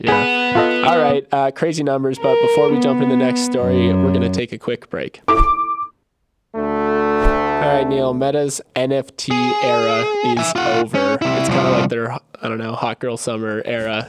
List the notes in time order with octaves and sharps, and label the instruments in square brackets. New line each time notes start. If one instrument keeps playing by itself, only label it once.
[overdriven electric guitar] B3 [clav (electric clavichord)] G#4 B4
[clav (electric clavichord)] F4 A4 D#5
[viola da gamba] A#4
B3
F#2
[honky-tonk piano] D6
[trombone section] D2 A3
[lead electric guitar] G#4
E5 G#5
F4 F#5
C#4
C3 E4
C2 F3